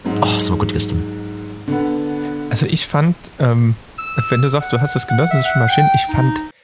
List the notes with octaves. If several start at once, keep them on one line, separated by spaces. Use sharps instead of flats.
G#2 F#3
D3 B3
E6
F#5
F#5
E5
F#5
G5
D#4